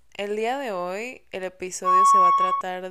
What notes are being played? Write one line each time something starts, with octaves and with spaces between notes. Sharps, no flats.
C#6